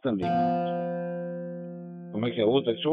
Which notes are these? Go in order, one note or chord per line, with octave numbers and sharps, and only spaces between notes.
F3 B3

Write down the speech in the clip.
também. Como é que é outro? Deixa eu